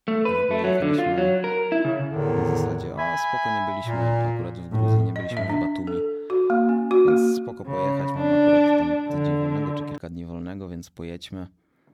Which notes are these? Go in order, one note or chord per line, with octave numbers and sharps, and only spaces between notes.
A3
B4
A3
F#3
D3
F4
F#3
A#4
E4
C#3
E2 A2 D3 D#3
E5 G#5 B5
A#2
A2
D#5
E5
D4
A4
F#4
A#3
C#4
F#4
A#3
C#3
D4
D3